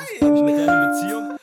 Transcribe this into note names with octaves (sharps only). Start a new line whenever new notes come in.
D4
F5